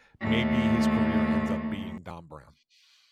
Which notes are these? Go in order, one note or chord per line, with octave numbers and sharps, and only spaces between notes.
D#2 A3